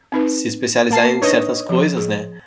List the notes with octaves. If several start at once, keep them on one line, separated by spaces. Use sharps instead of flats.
C4 D#4 B4
A#3 A5 C7
D4 D#4 B4 C#5 D#5
F3
G#4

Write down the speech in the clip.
se especializar em certas coisas, né?